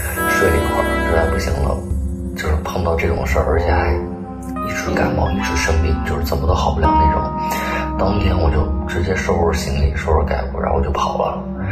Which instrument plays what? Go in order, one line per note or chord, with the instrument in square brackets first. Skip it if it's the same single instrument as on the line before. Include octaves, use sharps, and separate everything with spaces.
[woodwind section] B2 D3 G3 A3 E4
[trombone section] F2
[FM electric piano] D#5
F2 G#2 D3 E3 F#3 C4
G#6
A5 B5 D6 E6 F#6 G#6
[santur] D#4 A#4